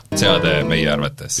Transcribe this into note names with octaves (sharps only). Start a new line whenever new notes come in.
D#3 G3 D#4
D3 F3 B4
C3 F3 A4
A3 B3 E4